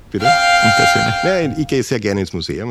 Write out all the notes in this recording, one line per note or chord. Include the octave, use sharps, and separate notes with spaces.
F5 G5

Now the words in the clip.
Bitte? Und persönlich? Nein, ich gehe sehr gerne ins Museum.